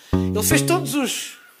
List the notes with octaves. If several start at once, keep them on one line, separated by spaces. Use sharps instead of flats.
F#2
C#3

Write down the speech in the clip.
Ele fez todos os